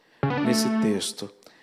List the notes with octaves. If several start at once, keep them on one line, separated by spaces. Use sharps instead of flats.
C#3
B3
D4
A3